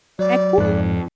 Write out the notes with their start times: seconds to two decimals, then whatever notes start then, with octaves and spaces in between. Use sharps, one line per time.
0.19 F#3 D5
0.58 F2 G#2 F#6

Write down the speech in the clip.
ek kom